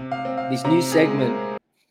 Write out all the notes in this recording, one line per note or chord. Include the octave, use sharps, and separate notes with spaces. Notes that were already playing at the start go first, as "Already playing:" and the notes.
Already playing: C3
F5
C4
F5
C3 A#5
G#4
G#3
A#4